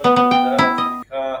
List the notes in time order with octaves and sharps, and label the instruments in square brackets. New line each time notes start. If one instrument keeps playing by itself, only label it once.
[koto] B3
B3
G5
E4
D#5